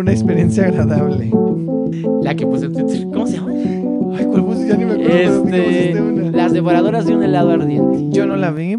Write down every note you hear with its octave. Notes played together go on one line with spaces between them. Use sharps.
A2
F#3 A3
A2
F#3 A3
A2
F#3 A3
A2
F#3 A3
E3
A3 C4
E3
A3 C4
E3
A3 C4
E3
A3 C4
F#3
B3 D4
F#3
B3 D4
F#3
B3 D4
F#3
B3 D4
F#3
C4 E4
F#3
C4 E4
F#3
C4 E4
F#3
C4 E4
E3
B3 E4
E3
B3 E4
E3
B3 E4
E3
B3 E4
D3
G3 C4 E4
D3
G3 C4 E4
D3
G3 C4 E4
D3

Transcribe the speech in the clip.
una experiencia agradable. La que puse en Twitter. ¿Cómo se llama? Ay, ¿cuál puse? Ya ni me acuerdo, pero vi que Este, pusiste una. Las devoradoras de un helado ardiente. Yo no la vi